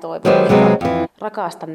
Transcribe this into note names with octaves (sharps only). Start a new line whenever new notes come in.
D#3 F#3 G#3 B3 G4 C5
C3 F#3 G#3 B3 C4
F2 E3